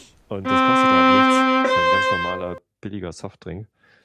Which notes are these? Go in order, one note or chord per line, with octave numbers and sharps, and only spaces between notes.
C4
C5